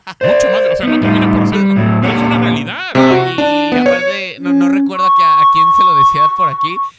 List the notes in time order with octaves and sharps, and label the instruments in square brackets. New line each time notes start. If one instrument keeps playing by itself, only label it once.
[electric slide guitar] C5 D5
B3 D#4
A2 G3 D#4 F4
G3
A2 F#3
A#2 D3 A#3 G4 C#5 F#5
[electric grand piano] C3
F#4
D4
B3
C#5
[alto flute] C#4
C#6